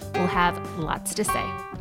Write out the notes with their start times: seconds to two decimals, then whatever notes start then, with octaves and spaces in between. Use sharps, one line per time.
0.14 G4 G#4
1.28 G4 G5 C#6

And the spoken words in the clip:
will have lots to say.